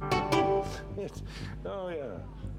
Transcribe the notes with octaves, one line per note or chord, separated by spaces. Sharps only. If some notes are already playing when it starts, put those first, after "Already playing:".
Already playing: D3 G3
F#4 A4
E4 G4